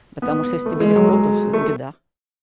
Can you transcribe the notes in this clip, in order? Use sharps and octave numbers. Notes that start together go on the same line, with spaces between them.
B3
A3
G#3
F#3
G#3
A3